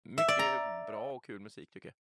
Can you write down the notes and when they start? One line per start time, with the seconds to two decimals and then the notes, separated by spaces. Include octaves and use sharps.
0.18 E5
0.28 D5
0.39 A#5